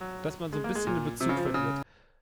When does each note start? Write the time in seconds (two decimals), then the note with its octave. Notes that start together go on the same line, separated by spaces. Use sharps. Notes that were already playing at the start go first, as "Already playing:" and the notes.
Already playing: F#3
0.53 G#3
0.64 A#3
0.75 G#3
0.87 A#2
1.20 C3
1.29 C#3
1.37 F3
1.45 C3
1.54 C#3